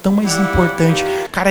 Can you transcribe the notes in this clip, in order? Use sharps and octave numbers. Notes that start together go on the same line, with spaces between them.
E4 F4 G4 D5 F#5
D#3 F4 G4